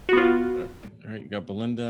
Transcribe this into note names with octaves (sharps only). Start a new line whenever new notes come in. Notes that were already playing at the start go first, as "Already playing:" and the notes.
B3 F4 F#4